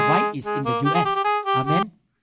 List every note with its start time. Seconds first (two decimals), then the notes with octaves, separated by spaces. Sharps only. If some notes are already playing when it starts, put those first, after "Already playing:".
Already playing: G#3
0.45 G#3
0.65 A#3
0.85 G4
0.94 G#4
1.05 G4
1.15 G4
1.24 G#4
1.45 G4
1.65 G4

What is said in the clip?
right is in the US. Amen.